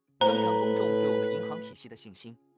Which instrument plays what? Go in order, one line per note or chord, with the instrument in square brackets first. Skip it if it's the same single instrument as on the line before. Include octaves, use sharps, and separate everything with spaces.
[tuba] A2 [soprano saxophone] B4 [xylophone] C5 [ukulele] A#5